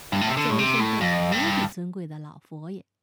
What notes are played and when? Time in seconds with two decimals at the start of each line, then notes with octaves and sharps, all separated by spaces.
0.12 G2
0.21 A2
0.29 C3
0.37 D3
0.50 A2
0.59 C3
0.80 A2
1.01 F2
1.32 G2